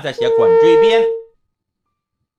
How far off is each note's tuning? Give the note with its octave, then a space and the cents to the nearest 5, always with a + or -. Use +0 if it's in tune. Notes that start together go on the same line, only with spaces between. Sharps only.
A#4 -40